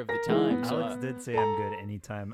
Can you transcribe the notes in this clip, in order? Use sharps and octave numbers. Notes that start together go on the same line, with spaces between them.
A#4 A#6
E3 G#3 D#4 E4 G#4
B3
A4 A#5